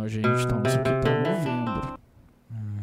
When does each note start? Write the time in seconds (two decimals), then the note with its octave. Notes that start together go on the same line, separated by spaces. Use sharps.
0.24 B2
0.65 C3
0.85 C3
1.05 D3
1.25 E3
1.46 D4
1.66 C4